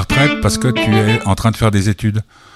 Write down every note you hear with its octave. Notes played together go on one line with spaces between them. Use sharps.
A3 D4
A3
G3 E4
G4
D3
A4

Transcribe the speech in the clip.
retraite parce que tu es en train de faire des études.